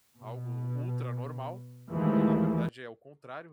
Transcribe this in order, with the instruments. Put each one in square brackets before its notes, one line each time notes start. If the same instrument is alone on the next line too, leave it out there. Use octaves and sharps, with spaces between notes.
[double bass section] B2
D#2 E3 F3 G#3 A3